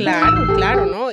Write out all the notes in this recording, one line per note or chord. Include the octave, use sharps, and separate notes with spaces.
D#4
A1 E6
G1 G6 C7
G4 A4
G4 G#4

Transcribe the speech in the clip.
Claro, claro, ¿no?